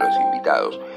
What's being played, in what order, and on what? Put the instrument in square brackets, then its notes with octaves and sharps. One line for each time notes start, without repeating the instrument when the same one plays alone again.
[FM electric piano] G5